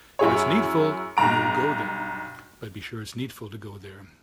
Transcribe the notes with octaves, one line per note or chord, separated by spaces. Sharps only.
F#2 E4 G#4 C#5
B1 G2 A#5 D7